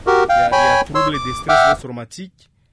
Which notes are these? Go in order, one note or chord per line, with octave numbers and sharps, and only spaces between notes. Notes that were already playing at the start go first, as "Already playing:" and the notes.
F#4 G4 A#4
F5 G5
C#5 G5 G#5 B5
C#5 C6 E6
D6
E5 F#5 G5 D6 F6